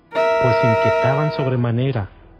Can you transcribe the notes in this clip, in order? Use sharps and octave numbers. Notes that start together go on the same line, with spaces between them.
A#4 E5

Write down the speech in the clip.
pues inquietaban sobremanera,